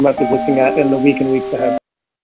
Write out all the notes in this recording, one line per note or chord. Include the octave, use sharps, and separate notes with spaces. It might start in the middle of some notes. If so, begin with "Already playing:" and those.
A#3 D#5 G5
D4 G4
C4
G4
C4 D5 F5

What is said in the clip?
might be looking at in the week and weeks ahead?